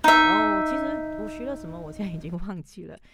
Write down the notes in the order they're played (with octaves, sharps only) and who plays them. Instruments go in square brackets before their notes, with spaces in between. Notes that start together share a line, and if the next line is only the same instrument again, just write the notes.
[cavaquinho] D#4 E5